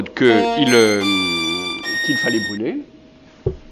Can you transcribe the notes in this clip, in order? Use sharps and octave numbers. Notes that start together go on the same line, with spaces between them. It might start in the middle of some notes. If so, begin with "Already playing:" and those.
A#3
C7
D6
A#6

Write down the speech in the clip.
euh, qu'il fallait brûler.